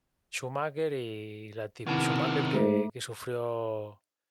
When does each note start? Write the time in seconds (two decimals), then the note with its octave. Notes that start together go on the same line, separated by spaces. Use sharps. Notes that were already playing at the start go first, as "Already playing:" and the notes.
1.87 C3 D#3 B3 E4 A5
2.54 G#2 A3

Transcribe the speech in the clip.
Schumacher y Latifi. Schumacher que, que sufrió